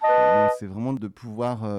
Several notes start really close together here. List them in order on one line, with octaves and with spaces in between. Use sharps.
A5 D#5 B4